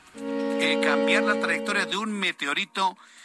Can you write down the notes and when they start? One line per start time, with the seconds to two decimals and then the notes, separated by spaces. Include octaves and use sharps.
0.18 A3 C#4 A#4